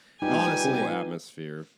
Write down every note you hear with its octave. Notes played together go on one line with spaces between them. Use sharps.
G3 D#4 F4 B4 G5 G#5